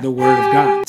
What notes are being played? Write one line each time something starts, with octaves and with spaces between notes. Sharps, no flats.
G4 G#5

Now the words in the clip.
the word of God.